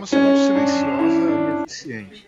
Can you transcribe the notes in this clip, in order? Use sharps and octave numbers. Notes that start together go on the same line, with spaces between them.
C#4
D4
E4
D4